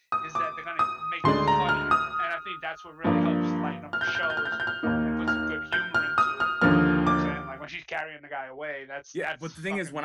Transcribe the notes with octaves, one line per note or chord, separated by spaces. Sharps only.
D#6
D6
D#6
D2 D3 G#3 D4 C6
A#5
F6
D#6
G2 F3 A#3 D4
F6
G6
F6
G6
F6
G6
F6
G6
F6
G6
F6
D#2 D#3 A#3 D#4
F6
G6
F6
D#6
F6
D#2 D3 F3 A#3 F6
D6